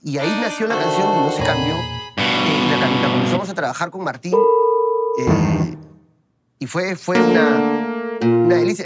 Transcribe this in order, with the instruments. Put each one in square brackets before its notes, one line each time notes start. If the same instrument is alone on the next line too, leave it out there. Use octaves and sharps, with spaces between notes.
[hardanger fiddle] D4 D#4
[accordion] D3 D#3 [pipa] A3 [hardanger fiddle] F#4 C5
[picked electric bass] E1 A#2 [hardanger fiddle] G#4 B5 [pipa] C#5 A#5
[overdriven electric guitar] G2 B2
[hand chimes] A4 A#4 B5
[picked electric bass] E2 G2 D#3
[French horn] D3 [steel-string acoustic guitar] A3 [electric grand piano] A#3
[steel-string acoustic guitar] A#2 [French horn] F4